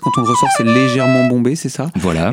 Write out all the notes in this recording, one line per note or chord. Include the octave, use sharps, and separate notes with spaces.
B5
D6
D6
B5
G5
D5
D5
E5